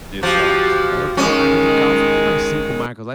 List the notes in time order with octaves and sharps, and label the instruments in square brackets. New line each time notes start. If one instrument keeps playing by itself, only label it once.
[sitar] F3 [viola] F#4 G4
[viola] D#3 G#3 [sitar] C#4